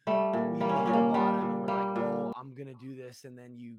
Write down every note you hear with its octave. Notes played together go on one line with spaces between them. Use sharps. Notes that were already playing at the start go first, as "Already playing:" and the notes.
G3 A3
A#2
G3 A#3
C#4
A#3
A#2 C#4
A#3
G3 D4
A#2
G3 A#3
A#2